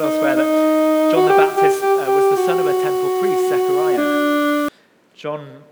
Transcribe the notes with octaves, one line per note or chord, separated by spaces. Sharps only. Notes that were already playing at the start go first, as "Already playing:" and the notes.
Already playing: D#4
D#4
F#4
G4
G4
G4
G4
F#4
D4